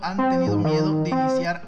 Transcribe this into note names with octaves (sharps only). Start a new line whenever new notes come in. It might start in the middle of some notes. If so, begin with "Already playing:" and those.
C4
G#2
D#3
C4